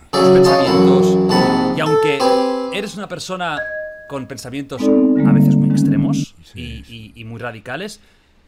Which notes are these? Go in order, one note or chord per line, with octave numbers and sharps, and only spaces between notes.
C#3 F#3 G#4 D5 E5
C#4 F4 D#5 F5 A5
A1 F#2 E4 F#5
A#1 G#2 C3 F#5 A5 B5
A4
C4 G4 B4 G#5
D#5 G#6
G#3 B3 C4 D#4 A4 D5
D3 G3 G#3 A#3
D#3 G#3 C#4